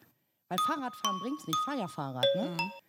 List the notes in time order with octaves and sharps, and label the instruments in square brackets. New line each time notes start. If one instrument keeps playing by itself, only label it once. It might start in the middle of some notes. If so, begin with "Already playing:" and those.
[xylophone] D#6
C#6
D#6
C#5
A#5